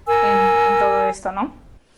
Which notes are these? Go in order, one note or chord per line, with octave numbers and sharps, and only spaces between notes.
A#4 G#5 E6